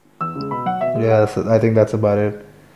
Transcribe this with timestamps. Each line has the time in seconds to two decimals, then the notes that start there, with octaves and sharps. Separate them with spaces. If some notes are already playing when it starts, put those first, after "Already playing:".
0.21 E2 E6
0.36 C#3 G#3
0.51 B2 B5
0.66 F#3 F#5
0.81 B2 E5
0.95 G#3
1.11 F#5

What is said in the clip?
Yes, I think that's about it.